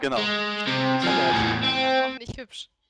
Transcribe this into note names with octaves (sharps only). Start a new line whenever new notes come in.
G#3
C3
F3 G#4
E2 A2
C4